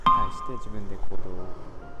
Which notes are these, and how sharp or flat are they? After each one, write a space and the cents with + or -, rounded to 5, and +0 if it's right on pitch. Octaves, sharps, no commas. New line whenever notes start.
C6 +0 D#6 -45